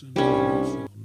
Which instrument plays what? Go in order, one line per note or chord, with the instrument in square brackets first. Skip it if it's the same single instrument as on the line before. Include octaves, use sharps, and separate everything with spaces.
[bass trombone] C2 [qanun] G3 C#4 [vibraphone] D4